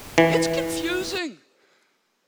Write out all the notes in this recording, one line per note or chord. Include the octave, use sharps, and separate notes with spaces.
E3